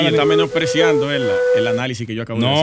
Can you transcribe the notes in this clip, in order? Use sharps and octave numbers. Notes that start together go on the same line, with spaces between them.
A4
G#4
B4
B4
A4
B4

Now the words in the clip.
Oye, está menospreciando el, el análisis que yo acabo de hacer.